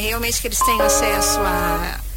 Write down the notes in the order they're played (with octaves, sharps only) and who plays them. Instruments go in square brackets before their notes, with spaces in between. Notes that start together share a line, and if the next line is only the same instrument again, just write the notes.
[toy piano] C6
[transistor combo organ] D4 G#4 D#5 [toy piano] C#5